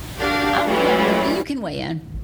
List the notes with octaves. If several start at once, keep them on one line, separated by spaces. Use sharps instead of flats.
D4 F#4 G4 A#4 D5 F5
A2 E3 F#3 G3 C#4 F4